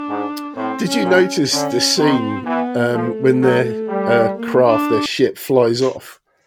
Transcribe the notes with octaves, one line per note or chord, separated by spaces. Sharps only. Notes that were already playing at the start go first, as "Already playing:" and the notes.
Already playing: D4
G#2
A2 C4
C#4
A#2
D3 C#4
D#3 C4
E3 B3
F3 A3
F#3
G3
A#3
D4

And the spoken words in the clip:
Did you notice the scene um, when their uh, craft, their ship, flies off,